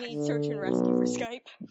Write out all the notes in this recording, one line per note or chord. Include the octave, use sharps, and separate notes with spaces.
D3
B1